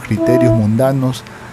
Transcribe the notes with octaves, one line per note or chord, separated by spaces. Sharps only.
E4